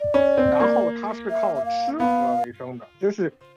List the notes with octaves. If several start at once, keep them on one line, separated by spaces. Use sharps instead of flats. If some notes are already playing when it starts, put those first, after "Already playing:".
Already playing: D5
C#4
C4
A#3
E5
E5
F5
B3 F5